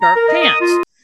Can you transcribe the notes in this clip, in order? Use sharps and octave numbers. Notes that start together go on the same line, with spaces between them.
A#5
A#4
D#5
D#6
F4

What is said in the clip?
dark pants.